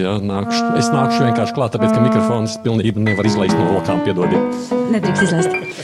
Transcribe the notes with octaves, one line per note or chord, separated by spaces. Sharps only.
A#3
A3
B6
C#2
E2
D4
G#1
B3
B3
G1
G6
F#4
D7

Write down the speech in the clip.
Ja? Nākšu, es nākšu vienkārši klāt, tāpēc, ka mikrofons pilnībā nevar izlaist no rokām, piedodiet. Nedrīkst izlaist.